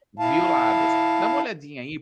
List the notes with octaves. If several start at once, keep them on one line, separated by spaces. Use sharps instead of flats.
E4 F5 A5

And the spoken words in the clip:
violadas. Dá uma olhadinha aí,